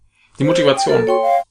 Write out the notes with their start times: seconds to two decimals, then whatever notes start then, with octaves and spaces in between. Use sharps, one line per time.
0.43 C5
0.76 G5
0.89 A#3 A4 A#4
1.07 F#4 C#5 G5 C6
1.22 F5